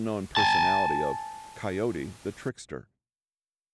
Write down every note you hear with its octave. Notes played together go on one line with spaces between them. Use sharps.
G#5 A5